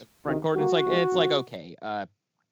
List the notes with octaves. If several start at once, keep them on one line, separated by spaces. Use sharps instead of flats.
D2 C3 D#3
D2 D3 G3 A#3 F#4
C2 C3 E3 G#3
G#1 G#2 F3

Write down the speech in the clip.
front court. And it's like and it's like okay, uh,